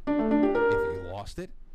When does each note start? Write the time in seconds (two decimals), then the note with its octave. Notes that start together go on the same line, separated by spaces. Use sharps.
0.07 D4
0.19 A3
0.31 D4
0.43 G4
0.55 A#4